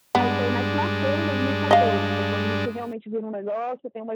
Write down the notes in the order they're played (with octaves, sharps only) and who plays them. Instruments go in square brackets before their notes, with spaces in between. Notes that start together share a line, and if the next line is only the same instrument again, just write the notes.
[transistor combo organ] G2 G#3 D4 [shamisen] B3
[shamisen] D#5 F5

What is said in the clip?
a Exponex nasceu em 2014, que é quando isso realmente vira um negócio, tem uma